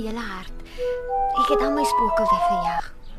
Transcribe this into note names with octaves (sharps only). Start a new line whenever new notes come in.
B4
G5
D6
G#4
E5
A#5
B5
E5
C6
F5
G#5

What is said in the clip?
hele hart. Ek het al my spooke weggejaag.